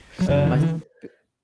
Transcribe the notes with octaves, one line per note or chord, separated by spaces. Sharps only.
F#3
F#2 C#3 E3
E3
D3
E3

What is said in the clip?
Ma- Ehm,